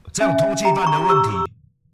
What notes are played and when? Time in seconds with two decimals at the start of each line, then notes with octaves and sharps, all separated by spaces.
0.20 C#4 E5 G#5
0.64 G4 G5 A#5
0.87 A#5 C#6
1.09 G4 C#6 E6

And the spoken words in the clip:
这种通缉犯的问题，